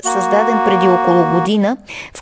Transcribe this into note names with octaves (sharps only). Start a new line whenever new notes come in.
A#3 F#4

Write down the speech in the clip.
създаден преди около година, в